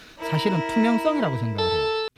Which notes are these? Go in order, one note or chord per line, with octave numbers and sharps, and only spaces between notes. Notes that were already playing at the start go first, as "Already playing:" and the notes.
E4 A#4
A4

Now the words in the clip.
사실은 투명성이라고 생각을 해요.